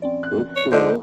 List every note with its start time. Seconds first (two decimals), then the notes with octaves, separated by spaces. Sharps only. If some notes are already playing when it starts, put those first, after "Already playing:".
0.02 C4 C#4 D5
0.23 F#6
0.56 C#5
0.72 D3 F4 C5 D5 D#5 A5 G6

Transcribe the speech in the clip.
is still